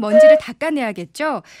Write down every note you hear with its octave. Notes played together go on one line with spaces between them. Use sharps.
D#5